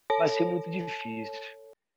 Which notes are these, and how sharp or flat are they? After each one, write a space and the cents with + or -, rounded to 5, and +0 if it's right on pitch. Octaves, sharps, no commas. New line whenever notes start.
A4 +20 C#5 +0 A5 -30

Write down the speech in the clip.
vai ser muito difícil,